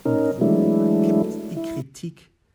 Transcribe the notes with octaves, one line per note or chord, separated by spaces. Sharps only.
C#4 D#4 A#4
E3 F#3 G#3 A3 D4 E4
E4